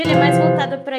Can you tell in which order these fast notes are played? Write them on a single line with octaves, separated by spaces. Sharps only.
E3 C3 F3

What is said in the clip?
ele é mais voltado para